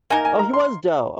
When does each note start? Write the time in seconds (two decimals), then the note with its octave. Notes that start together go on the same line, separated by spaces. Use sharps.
0.10 A#3 D#4 A#4 G#5
0.25 G#5
0.39 A#5
0.53 C6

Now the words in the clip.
Oh, he was dough.